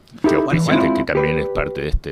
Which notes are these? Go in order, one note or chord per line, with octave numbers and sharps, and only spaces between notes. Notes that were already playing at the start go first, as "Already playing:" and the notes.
D#4 E4 G4 A4
E3
G#3 C4 D4 E4 F4
G4 B4 D5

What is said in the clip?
Que Bueno, bueno. que también es parte de este.